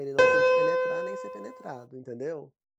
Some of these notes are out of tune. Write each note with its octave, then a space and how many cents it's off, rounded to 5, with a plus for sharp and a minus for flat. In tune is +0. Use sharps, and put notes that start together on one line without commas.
C5 -40